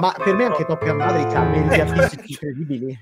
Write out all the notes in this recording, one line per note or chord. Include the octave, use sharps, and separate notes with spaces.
C5 E5 C#6 D#6 G6 A6
A2 A4 D6 C7
F4 A4 C5 D#5 F#5
E2 F#5 G5 D7
G#5 E6 G6 G#6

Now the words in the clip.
ma per me anche Top Gun Maverick ha meriti eh, artistici cioè, incredibili.